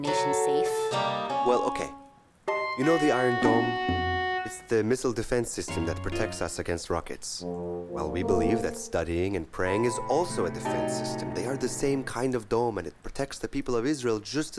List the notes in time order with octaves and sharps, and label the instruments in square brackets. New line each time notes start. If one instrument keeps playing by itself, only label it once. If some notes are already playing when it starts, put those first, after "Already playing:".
[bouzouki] F#3 A4
A4
G3 A#3 D#4 G4
C#4
[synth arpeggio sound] G4 D#5 A5 [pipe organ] C6
[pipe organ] F#4
[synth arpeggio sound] B3 D4
F2
[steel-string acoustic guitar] F#2 [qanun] C#5 F5 C6
[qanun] F4 A#4 D#5
[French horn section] F2
A#2 F3
C3 A3 A#3
[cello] A2 C3 [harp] C5 A5 B5
[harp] A3
[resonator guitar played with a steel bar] F#3 D#4 [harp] G4 [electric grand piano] A5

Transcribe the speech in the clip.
nation safe? Well, okay. You know the Iron Dome? It's the missile defense system that protects us against rockets. Well, we believe that studying and praying is also a defense system. They are the same kind of dome and it protects the people of Israel just